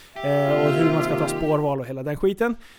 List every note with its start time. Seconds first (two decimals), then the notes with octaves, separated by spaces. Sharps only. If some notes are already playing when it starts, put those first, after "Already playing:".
0.16 G4 E5
0.48 C3 D#3 A#3 F4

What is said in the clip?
Eh, och hur man ska ta spårval och hela den skiten.